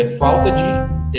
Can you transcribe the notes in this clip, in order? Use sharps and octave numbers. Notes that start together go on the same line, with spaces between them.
D#2 C4
F1
D#3
F1
D#2